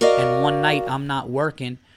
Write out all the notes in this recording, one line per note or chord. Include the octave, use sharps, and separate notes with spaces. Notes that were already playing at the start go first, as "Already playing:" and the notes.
F#4 A#4 D5 D#5 F5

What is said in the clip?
and one night I'm not working